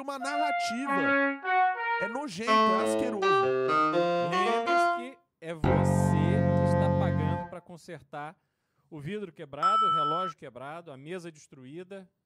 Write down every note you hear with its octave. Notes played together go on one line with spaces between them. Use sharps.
F5
C#4
F#4
A#4
A3
A2
G4
C3
D#3
F3
F#4
A#3
F4
F#1 F3
E6